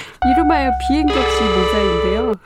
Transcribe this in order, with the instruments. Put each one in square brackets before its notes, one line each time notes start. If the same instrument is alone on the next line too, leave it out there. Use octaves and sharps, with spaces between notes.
[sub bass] C2 [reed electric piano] F#5
[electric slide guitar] G#4 A4 [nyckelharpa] D5 B5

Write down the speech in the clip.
이름하여 비행 접시 모자인데요.